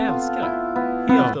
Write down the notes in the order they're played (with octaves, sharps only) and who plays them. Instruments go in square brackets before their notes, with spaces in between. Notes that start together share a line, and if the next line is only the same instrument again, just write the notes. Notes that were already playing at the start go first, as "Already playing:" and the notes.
Already playing: [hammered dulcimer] B3 A4 [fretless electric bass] C4
[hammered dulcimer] F4
E4
B3
[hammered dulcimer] B3 [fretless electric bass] C4